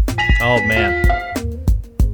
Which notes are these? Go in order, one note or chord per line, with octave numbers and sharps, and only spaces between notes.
G#5 A#6 B6 F7
F4
F5